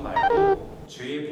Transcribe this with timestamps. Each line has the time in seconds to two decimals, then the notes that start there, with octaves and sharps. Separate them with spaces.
0.16 A#5
0.23 G5
0.30 A#4
0.37 G4